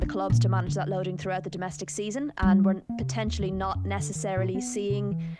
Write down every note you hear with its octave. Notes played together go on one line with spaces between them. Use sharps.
D4
A#2
D3
G3
A#3
C3
D#2
D#3
D#1
F#2
D3
D#3
A#2
B3
C3
E3